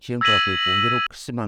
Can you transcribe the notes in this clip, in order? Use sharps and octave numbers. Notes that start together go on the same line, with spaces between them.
E6 G#6 A#6 B6 D#7 F#7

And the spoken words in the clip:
kyenkola kwe kwongera okusima